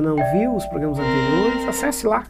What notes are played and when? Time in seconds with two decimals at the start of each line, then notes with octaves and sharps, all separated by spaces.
0.18 D5 E5 G5
0.98 C4 A#4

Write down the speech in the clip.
não viu os programas anteriores, acesse lá,